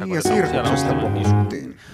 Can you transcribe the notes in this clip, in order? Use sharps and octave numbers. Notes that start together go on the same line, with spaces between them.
D#2 F#4
D#2
C#3
D#2
G#2
G#2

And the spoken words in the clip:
Niin ja sirkuksesta puhuttiin.